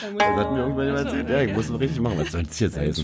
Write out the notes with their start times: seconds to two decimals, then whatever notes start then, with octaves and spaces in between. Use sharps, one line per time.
0.20 D#2 G#3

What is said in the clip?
Das hat mir irgendwann jemand erzählt. Ja, ich muss es richtig machen. Was soll das jetzt heißen?